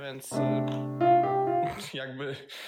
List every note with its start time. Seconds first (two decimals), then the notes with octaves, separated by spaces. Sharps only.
0.31 C3 A3 D4
1.01 F4
1.23 G4
1.47 F4